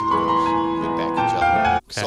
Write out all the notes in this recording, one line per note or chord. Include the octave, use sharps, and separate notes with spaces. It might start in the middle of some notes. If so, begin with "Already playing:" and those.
Already playing: A2 A#5 C6
E3 G#3 B3 B5 C#6
A#5 C6
A2 G#5 A#5
E3 G#3 B3
A#2 G5 A5
F5 G5
F3 A3
F#5 G#5